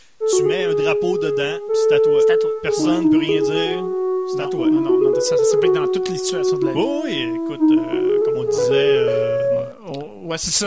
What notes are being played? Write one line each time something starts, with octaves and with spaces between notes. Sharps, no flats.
A4
F#4
G#4
G#4
A4
G#4
D#4
E4
D#4
E4
G#4
G#4
G#4
F#4
E4
D#4
E4
F#4
G#4
B4
B4
A4
G#4
F#4
E4
D#4
E4
F#4
G#4
A4
G#4
B4
G#4
G#4
A4
C#5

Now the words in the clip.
tu mets un drapeau dedans, puis c'est à toi. C'est à toi. Personne ne peut rien dire, c'est à Non, toi. Non, non, non, ça, ça s'applique dans toutes les situations de la vie. Oui, oui, écoute, euh, comme on disait, euh, Ouais, oh, ouais, c'est ça.